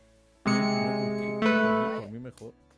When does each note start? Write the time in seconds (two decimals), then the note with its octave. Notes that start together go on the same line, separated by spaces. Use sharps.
0.45 C3 G#3 C#7
1.42 A3 B4